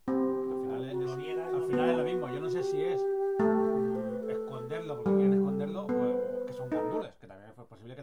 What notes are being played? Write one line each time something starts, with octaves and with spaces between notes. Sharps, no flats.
C4 G4
F#4
B3 F#4
G4
A3
C5
B4
A4
G3 G4
A4
B3 B4
C5
B4
B4
D#4 A4